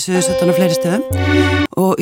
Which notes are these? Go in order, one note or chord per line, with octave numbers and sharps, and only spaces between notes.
C4
F#2 D4 F#4 F#5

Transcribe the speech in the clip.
Suðusutan og fleiri stöðum og